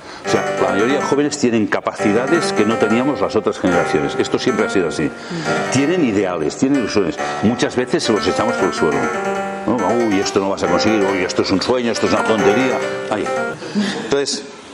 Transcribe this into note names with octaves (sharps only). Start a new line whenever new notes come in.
G2 D3 G4
F#4
D4
C4
A#3
A3
G3
A3
G2 D3
A#3
A3
G3
A3
C4
A#3
C4
A#3
D2 C3 D#3 C4
A3
A#3
G2 D3 A#3
D4
D#4
D#4
D4
D2 D3
D4
A3
C4
C4
A#3
G3
A3
A#3
F#2 D#3 A#3
A3
G3
G3
G3
A3
C4
D#4
F#4
G4
C2 C3 D#3
F#4
D4
D#4
D4
A3
A#3
D4
C2 C3 D#3 F#4
F#4
D#4
D#4
D4
C4
A#3